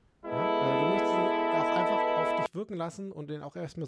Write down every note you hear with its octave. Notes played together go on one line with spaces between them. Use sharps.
G#3 B3 E4 A4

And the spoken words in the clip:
Ja, also du musst ihn auch einfach auf dich wirken lassen und den auch erstmal